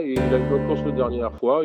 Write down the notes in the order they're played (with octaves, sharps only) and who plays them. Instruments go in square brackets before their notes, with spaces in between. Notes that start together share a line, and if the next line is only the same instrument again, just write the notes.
[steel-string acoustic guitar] D2 G3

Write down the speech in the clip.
Il a une bonne course la dernière fois.